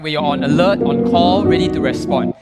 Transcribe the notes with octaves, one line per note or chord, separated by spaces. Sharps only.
D#2 C#3 F#3
C4
B3
D2 D3 F3
D#2 C#3 F#3 A#3
B3
F#2 D3 G3 C4
D4
D#4
C2 C3 D#3 F#4
D#2 D3 F3
B2 F#3 F4